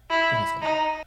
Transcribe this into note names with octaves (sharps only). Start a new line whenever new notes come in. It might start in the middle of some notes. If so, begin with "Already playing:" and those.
E4
D#4